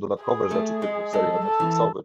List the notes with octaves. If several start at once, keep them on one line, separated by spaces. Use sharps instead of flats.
G#4
A3
G#4
G#3
G#3 A4
A4
E3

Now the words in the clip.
dodatkowe rzeczy typu serial Netflixowy,